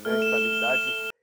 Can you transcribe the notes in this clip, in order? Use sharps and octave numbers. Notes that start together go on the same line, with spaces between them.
A3 F6
E7
G7
G7
E7
G7